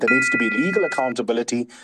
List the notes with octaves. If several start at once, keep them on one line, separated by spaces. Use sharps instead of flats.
F6 B6 D#7